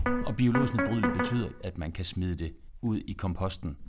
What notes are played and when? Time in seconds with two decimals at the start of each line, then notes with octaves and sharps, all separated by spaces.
0.06 B3
0.55 B3
0.79 C#4
1.03 B3
1.19 B3